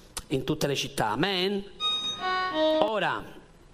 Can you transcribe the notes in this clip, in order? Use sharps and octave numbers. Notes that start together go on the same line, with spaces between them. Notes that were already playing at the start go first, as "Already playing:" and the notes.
D#6
F#4
D#4